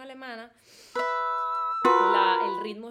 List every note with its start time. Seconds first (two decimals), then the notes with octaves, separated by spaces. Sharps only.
0.95 B4 E5 E6
1.85 F4 F#4 A#4 B4